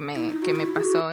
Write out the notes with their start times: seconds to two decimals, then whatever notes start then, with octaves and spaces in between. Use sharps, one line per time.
0.15 E4
0.28 D#4
0.42 F#4
0.56 E4
0.75 G#4
0.83 F#4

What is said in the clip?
me que me pasó